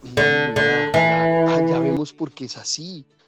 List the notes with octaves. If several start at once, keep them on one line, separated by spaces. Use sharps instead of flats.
D3
D3
E3